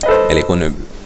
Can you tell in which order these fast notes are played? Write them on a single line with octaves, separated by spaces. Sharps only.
D#5 B4 A4 C5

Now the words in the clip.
Eli kun